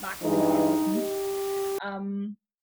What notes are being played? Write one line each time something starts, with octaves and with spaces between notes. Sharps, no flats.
G2 E3 G#3 D#4
G4